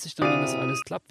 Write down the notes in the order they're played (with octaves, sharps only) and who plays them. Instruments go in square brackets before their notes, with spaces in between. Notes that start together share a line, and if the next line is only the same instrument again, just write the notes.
[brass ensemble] C3 [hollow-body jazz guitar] E4 F#4 G#4 [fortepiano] D5 F5 [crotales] D#6 D#7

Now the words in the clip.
sich dann, wenn das alles klappt.